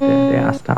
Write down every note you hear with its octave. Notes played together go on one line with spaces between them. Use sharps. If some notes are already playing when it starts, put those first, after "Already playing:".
Already playing: C#4